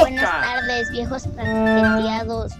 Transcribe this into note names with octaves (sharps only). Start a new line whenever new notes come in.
A6
F6
G6
G6
A6
A3 A#6
A6
G6
F6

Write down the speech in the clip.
Buenas tardes, viejos paqueteados.